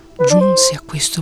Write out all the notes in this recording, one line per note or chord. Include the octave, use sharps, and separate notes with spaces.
B4
D4
C5